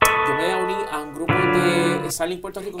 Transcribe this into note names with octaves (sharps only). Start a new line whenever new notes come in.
A4 B4 D#5 C#6
D3 F#3 F4 B4 D5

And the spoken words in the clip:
yo me uní a un grupo de Starlink Puerto Rico.